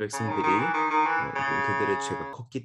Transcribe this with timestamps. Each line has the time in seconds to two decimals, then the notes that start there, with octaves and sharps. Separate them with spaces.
0.13 C#3
0.28 D#3
0.44 D#3
0.59 E3
0.74 D#3
0.90 D#3
1.06 E3
1.36 C#3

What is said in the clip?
백성들이 어, 그들의 죄가 컸기